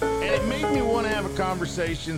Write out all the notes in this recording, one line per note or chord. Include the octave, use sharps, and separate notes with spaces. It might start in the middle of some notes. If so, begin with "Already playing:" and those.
C#4 A4
C#3 C#5
C5
G#3
G#4
F#2
C#4
C#3
G#3
F#2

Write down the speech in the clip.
and it made me want to have a conversation.